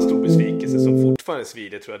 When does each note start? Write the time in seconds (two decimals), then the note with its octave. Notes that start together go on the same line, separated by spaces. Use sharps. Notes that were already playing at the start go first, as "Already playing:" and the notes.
Already playing: A3 C4 F4
0.26 E3
0.67 C3